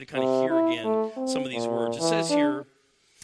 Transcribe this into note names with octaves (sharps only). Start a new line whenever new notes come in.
C3
E4
A3
C4
A#2
E3
D4